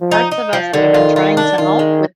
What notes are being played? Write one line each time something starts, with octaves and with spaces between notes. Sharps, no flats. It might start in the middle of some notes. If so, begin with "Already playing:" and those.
Already playing: F3
D#4
D#4
F3
D3 D#3
F4
F4
D4
D#3 F4
G#3